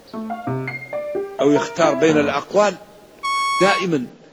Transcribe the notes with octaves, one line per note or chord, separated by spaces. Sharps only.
A3
F5
C3
C7
D5
G4
E5
A#4
E4
F#1
C#6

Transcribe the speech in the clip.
أو يختار بين الأقوال دائما